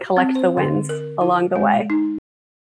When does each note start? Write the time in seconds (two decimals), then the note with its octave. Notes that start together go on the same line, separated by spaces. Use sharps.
0.17 C4
0.35 C5
0.57 D3
0.89 A#4
1.21 E4
1.56 G#3
1.90 D#4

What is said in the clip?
collect the wins along the way.